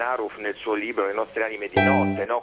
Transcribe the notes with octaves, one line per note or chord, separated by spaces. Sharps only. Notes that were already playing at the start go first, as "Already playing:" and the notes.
G2 E5 G5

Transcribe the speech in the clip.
Aruf nel suo libro Le nostre anime di notte, no?